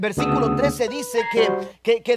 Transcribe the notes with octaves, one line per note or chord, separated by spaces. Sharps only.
D2 C#3 B3 D4 D#6 E6
B4
A#5 G#6 C7
G3 F#4 C5